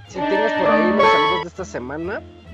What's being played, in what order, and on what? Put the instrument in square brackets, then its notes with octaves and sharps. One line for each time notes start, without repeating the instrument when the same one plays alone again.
[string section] D4 D#4
[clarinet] A3 [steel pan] D5 D#5
[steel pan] A4 C#5 [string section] B5 [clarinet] C#6